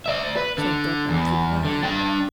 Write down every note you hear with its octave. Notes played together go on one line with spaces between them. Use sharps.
D5 E5
B4
D3
E2
D3
D4 G5